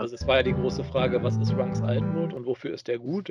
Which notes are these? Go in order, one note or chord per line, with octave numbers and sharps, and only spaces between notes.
E2
C#3 E3 G3
E2
C#3 E3 G3
A2
E3 G3
A2
E3 G3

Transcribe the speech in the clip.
also es war ja die große Frage, ja. was ist Rungs Altmut und wofür ist der gut?